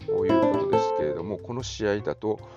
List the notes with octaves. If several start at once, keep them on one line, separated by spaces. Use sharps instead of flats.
A4
E4 C5
D4
E4 G4
A4 C5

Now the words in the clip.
いうことですけれども、この試合だと